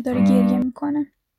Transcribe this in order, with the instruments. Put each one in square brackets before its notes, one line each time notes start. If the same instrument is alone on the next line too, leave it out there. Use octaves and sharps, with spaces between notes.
[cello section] G2